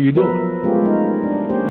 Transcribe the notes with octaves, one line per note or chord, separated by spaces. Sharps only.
F3 F#3 B3 A#4 B4 E5
G#3 A3 B3 C#4 F4 G4
D#4 A#4
D4
A#3 C#4 G4 C5